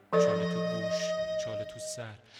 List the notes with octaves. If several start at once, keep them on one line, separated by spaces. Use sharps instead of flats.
F3 A4 D5 D#5